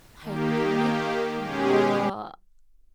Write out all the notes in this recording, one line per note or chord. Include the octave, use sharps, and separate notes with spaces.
D#3 A#3 G4
B2 G#3 C#4 G4 G#4